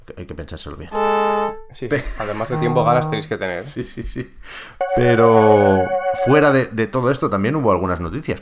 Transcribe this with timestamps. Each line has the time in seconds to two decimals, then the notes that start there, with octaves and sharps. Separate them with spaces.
0.94 G#3 A4
2.45 D#3
4.81 C#5 F#5